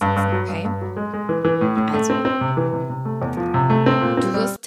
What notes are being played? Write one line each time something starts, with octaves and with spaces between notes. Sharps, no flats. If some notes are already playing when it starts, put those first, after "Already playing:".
G2
G2
F#3
G2
G2
F#3
G#3
G#3
E3
E3
A2
A2
A3
C4
C4
C3
E3
C3
C3
A3
E2
F3
C3
A3
C4
A#2
C4
G3